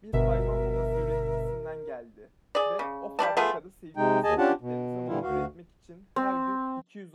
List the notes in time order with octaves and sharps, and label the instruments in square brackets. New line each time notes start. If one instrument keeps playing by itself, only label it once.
[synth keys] G1 B2 E5 [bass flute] A#4
[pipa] G#4 D5
C#3
G3 D4 D5 A5
A3 B3 F4 G#4
[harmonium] C3 G#3 D#4 G5
D#2 G#4 D#5 G#5 A5
C#4 D4 F4 G4 F#5 A5
B2
A#2 D3 E3 G3 E4 F4
D2 F#4 F5
[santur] C4